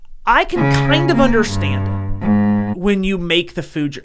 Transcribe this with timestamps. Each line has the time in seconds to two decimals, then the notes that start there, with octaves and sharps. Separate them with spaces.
0.56 C#3
1.13 A#3
1.47 G2
2.21 G#2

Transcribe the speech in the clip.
I can kind of understand it when you make the food.